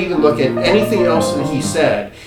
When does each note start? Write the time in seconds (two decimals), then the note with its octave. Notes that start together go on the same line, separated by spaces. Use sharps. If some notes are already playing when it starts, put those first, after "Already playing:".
Already playing: F3
0.18 A#2
0.42 F3
0.57 D#5
0.66 A#2 D5
0.82 D#5
0.90 F3
0.99 D5
1.15 G2 C5
1.39 D#3
1.64 G2